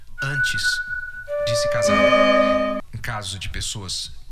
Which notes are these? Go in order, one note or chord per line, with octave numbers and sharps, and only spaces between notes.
F#6
D5
G#3 C4 D#5